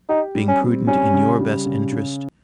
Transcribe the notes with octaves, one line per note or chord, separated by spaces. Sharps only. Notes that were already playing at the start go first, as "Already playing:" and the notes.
D#4 G4
G3
C#4
C4
G3 C#4
C#3
G3
C#3
C#3